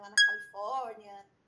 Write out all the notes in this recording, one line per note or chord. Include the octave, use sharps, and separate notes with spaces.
G#6